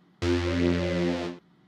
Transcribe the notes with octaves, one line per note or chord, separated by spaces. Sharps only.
F2